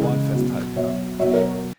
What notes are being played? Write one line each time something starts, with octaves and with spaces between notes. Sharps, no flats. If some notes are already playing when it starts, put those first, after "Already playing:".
Already playing: C#3 E3 G#3
B2 F#3
B2 F#3 C#5 E5
B2 F#3 C#5 E5
A#4 C#5